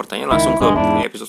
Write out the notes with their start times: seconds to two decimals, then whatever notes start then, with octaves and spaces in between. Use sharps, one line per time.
0.31 C#2 D#3 E4
0.61 E1 G2 B2 D3 G#3
0.76 E2 G#2 D4 E4